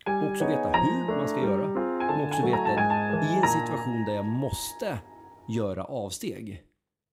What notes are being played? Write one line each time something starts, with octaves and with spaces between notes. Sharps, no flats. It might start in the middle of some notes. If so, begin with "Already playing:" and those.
G3 G#5
B3 D#4 G#4 C#5
F3 A#5
A3 D4
G3
C4 F4 G#4
G#5
D3 A5
G#5
F#3 A3
A#5
A5
G#2 G#5
A5
E3 G#3
A#2 A#5